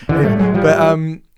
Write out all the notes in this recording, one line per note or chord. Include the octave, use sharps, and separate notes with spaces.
D3 E3
A2 G3 A3
F#3 G#3
F3 G3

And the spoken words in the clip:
Anyway, but um,